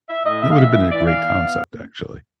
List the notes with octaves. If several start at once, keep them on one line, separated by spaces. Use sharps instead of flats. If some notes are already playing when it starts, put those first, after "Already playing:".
E5
A2 D#5
E5
F5
E3 E5
E5
E3 D5
F5
B3